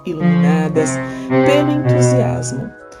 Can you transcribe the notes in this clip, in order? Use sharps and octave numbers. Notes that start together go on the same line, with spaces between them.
F3
C3
C3
B2